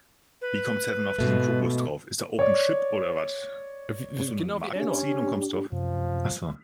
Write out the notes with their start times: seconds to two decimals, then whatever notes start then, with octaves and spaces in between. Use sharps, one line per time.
0.41 B4
1.19 G#2 B2 A3
2.39 C#5 D5
4.76 C#4 D4 G4
5.72 F#2 C3 F3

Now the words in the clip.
Wie kommt Seven auf diesen Kubus drauf? Ist da Open Ship oder was? Wie, Musst du genau eine wie Elnor. ziehen und kommst drauf? Achso.